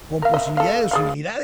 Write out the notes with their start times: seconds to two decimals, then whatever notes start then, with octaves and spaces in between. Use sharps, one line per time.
0.22 A#4 F5
0.34 D#5 E5
0.57 A4 F5
0.91 G#4 D5 F5